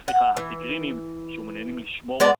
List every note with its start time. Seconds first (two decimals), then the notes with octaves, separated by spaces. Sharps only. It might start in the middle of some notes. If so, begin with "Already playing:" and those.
0.08 F#5
0.37 E3
2.20 G#3 B3 D5